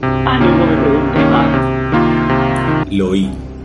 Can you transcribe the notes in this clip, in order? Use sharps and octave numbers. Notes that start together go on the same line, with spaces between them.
C3
D#3 A#3 C#4
C3
D#3 A#3 C#4
C3
D#3 A#3 F4
C3
D#3